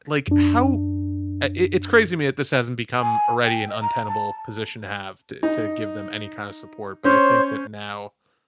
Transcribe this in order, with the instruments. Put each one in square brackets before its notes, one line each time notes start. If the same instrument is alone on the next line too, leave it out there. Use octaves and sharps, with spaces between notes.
[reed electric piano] F#2 D4
[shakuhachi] G#5
G5
D#5
A#5
A5
[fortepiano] D#4
[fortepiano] C#4 [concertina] C5 C#5